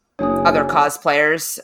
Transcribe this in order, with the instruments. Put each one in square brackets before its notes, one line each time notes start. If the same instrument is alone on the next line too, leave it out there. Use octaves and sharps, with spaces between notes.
[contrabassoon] F#1 [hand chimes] D4 E4 G#5 [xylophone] C#5 D#6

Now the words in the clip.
other cosplayers.